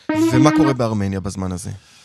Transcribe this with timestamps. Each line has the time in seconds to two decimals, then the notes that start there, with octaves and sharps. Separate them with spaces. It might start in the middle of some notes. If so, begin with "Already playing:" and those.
0.09 D#4
0.21 E4
0.33 D#4